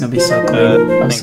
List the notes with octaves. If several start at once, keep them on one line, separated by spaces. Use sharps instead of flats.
F3 C5
D#5
A#3 D#4 C5
A#4
F3 A#4
C5
A#3